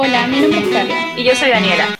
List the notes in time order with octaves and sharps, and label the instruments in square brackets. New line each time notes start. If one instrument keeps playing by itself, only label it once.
[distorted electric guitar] B3
G#3
E3
[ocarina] G#4
[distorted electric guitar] G#3
[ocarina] F#4
[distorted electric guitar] B3
E4
B3
F#3
G#3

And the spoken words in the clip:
Hola, mi nombre es Carla. Y yo soy Daniela.